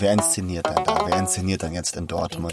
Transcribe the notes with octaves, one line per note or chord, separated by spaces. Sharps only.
E3
D#3
F#3
A3
F#3
G#3
F#3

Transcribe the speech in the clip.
Wer inszeniert dann da? Wer inszeniert dann jetzt in Dortmund?